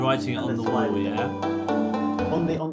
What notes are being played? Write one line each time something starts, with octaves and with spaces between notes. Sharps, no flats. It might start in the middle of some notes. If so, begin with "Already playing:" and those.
Already playing: G2 A3 E4 G4
G2
E3
A3 G4 B4
G2
G2 G4 B4
E3 E4 G4
A3 D4 F#4
G2 C4
F#1 B3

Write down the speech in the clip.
writing it and on the wall, face. yeah? On the on